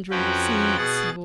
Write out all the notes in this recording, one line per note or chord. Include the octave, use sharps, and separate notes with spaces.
F2 F3 C#4 F#4 B4 G5
B2 G#4 F#5 A6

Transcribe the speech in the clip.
de Rainbow Six, vou...